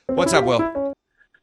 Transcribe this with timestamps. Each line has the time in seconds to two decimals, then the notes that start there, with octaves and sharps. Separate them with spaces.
0.09 C4
0.18 C#4
0.26 E4
0.34 G4
0.42 F4
0.59 E4
0.75 C#4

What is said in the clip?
What's up, Will?